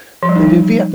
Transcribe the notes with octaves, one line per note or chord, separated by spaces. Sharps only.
F3
G3
D#4